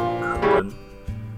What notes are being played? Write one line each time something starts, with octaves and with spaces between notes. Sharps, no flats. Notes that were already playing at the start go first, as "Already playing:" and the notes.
Already playing: A#2 F3 D4
C#3 G3 C#4 E4